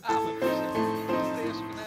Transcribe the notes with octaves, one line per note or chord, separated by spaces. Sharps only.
A2 A4 A5
F3 C4 D#4 C5
A2 A3 A4
F3 C4 D#4 C5
A2